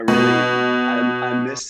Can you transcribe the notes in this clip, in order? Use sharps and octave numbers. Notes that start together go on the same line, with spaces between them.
B2